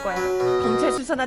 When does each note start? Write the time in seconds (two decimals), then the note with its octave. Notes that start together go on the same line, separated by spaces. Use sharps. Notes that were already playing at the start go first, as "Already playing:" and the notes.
Already playing: C#4
0.10 B4
0.17 F#3
0.40 B2
0.47 D#5
0.64 B2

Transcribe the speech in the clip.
거야. 검찰 수사나